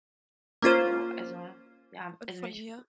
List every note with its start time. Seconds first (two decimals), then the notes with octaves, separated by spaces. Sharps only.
0.62 A#3 C#4 F4 C5